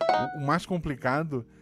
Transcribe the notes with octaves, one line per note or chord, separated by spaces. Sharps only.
E5
G#3 D#4 F#5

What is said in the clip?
O, o mais complicado